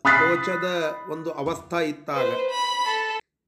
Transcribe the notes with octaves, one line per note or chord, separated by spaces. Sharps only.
B5 D#6 F#6 A6 B6 C7
B4 C5
B5
A4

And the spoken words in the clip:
ತೋಚದ ಒಂದು ಅವಸ್ಥಾ ಇತ್ತಾಗ.